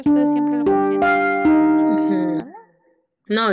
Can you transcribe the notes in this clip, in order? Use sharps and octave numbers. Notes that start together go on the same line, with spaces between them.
D4
G4
F5
D#4